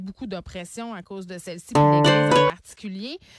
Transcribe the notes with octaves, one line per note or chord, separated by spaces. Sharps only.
D3
C5 D5 F#5
B4 C#5